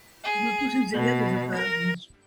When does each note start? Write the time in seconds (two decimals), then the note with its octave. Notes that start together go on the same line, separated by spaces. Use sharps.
0.23 G#4
0.93 B2
1.55 A#4